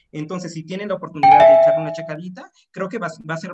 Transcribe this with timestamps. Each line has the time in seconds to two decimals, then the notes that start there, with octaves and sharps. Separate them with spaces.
1.23 G5
1.32 G#5
1.40 E5